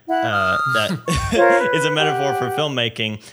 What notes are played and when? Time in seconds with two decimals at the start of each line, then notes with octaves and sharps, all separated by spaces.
0.08 E4 F#5
0.32 D#6 F6
1.06 C#6
1.36 F4 A#4 C5 C#5
1.59 B4
1.98 G4 F#5